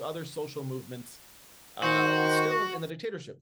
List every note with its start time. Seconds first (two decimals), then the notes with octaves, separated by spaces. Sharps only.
1.83 D#3 F#4 C5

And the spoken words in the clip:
other social movements. Uh, still in, in the dictatorship,